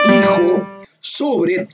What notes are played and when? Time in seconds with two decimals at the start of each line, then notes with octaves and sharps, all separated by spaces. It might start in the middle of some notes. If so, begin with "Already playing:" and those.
Already playing: D5
0.09 G3
0.23 G3